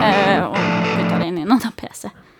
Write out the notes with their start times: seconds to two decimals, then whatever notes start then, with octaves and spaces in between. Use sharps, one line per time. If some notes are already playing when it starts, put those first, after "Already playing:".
Already playing: F2 D3 A3 C#4
0.12 A4 B4
0.55 A2 F3 A3 D4 A#4 C5
0.84 A4 B4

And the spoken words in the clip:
uh, og putta det inn i en annen PC.